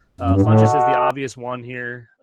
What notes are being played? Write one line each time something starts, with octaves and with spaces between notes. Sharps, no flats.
F#2
G2
A2 F#4 A4 D#5 F#5